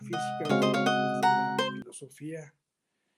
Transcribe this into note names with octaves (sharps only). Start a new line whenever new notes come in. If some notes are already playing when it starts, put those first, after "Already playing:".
Already playing: C3 G#3
D#5 F#5
D#5
C#3 G#3 C4 F#4 C#5 F5
C5 D#5
C#5 F5
D#5 F#5
F#5 A#5
C5